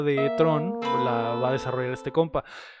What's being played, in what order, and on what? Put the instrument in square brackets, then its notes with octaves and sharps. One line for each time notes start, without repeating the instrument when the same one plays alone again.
[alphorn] A#3 [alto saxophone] E5
[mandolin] C4 B4 [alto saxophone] A4